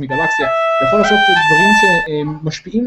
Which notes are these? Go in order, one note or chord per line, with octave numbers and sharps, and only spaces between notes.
A5
E5
G5
A5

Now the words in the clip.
מגלקסיה, זה יכול לעשות דברים שמשפיעים